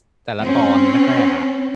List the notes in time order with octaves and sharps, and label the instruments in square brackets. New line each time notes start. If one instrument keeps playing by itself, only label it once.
[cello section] C4 C#4